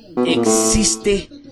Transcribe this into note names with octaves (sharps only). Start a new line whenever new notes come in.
B2
F2
A#2
A2